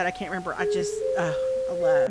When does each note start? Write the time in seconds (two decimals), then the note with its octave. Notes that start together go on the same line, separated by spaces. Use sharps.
0.03 F#5
0.59 G#4
0.89 A4
1.01 C5
1.81 C5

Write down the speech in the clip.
Yep. I can't remember. I just, uh, I love.